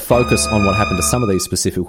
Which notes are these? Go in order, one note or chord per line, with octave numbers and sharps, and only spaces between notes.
D2 D#6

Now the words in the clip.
focus on what happened to some of these specific